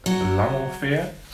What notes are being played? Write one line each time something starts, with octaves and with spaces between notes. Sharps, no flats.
F#3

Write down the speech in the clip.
lang ongeveer.